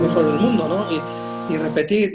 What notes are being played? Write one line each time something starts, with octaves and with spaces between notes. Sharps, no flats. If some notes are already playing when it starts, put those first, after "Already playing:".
Already playing: A#2 F3 A#3 D#4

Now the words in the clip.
mejores del mundo, ¿no? Y, y, repetir,